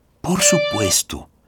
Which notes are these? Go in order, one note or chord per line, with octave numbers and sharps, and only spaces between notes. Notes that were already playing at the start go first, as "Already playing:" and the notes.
D5